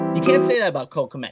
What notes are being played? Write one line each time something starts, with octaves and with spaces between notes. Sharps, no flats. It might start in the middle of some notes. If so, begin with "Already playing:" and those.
Already playing: E3 G3 C4 E4 G4
F#4